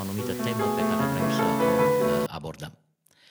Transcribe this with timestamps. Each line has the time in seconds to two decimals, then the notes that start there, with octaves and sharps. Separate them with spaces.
0.18 B2
0.39 A3
0.59 B2 G#4
0.79 A3
0.99 C#3
1.20 E3 A3
1.39 C#3 A4
1.59 E3 A3 B4
1.79 D3 B4
2.00 F#3 A3